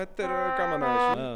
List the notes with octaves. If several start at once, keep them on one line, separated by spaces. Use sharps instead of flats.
C4
B3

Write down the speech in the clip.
þetta er uh, gaman að Já, já.